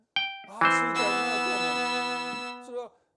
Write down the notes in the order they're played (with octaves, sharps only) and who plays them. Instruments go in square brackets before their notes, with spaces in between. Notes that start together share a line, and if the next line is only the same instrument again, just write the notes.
[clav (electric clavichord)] G5
E3 C4 C5
[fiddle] B3 E6